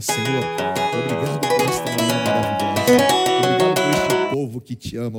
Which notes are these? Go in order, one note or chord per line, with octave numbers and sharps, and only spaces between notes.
E3 G#4
E3
E3
F#2
E3 G#4
E3
E2
E2
E3 G#4
B4
E3 G#4
F#4
E2
E4
E2
E4
E3 C#4
G#2
G#2
E3
G#2 E4
B3
E3
C#4
E3 F#4
E3
F#3
F#3
F#3 E4
G#2
F#3